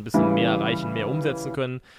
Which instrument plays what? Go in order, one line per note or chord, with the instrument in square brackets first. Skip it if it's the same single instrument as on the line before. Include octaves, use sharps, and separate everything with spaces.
[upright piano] C#3 E3 G3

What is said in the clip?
ein bisschen mehr erreichen, mehr umsetzen können.